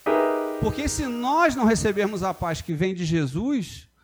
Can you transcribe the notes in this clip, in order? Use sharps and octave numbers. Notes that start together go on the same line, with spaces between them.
D#4 G4 G#4 A#4 B4 E5